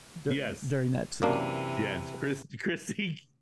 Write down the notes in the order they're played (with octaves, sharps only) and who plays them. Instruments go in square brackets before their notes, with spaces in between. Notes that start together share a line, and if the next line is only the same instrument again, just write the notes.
[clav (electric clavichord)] F#2 A#3 D4 [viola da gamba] C3 E3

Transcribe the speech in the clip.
During, yes, during that scene. Yes, Chris, Christy,